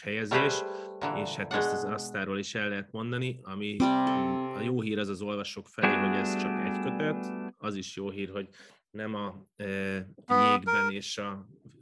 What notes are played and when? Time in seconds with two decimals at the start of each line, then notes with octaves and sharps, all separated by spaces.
0.31 G3 A3 G4 G#4 B4 C5
1.01 A#2 D3 E3
1.51 B2 G#3 D4 F#5
3.80 C3 G3 C4 D6
4.07 A4
5.83 G3 A3 B3 D4 F#4 G#4
10.29 B3
10.67 A#4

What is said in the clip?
helyezés, és hát ezt az asztáról is el lehet mondani, ami a jó hír az az olvasók felé, hogy ez csak egy kötet, az is jó hír, hogy nem a e, jégben és a